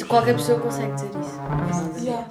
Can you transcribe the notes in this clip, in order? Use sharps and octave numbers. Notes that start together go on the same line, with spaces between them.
C#3
B2
D3
D3
C#3
C#3
D3
C#3
C#3
D3
F3